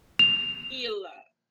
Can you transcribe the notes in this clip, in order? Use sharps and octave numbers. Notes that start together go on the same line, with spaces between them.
F7